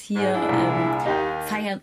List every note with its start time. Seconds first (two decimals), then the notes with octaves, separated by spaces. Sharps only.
0.16 G#2
0.34 D4 E4 G#4
0.49 C2 A#2
1.06 D#2 D#4 G4